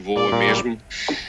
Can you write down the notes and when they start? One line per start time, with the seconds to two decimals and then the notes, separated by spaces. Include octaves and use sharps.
0.16 A#2 D5
0.32 A#2
0.48 G3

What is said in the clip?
boa mesmo,